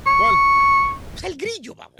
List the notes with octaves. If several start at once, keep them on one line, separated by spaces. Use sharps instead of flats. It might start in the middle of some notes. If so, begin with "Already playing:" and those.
C#6